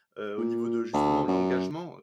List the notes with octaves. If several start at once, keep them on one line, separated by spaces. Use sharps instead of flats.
A#2
D2
F#2